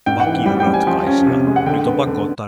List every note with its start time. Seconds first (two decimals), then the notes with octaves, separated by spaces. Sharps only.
0.06 G#2 G5
0.20 F#5
0.26 E3
0.33 G5
0.46 G3 G5
0.60 G5
0.67 G3
0.74 G#5
0.87 F3 G5
1.07 C#4
1.26 C3
1.47 G#3
1.56 F#5
1.66 D3 G5
1.87 B3
2.07 D3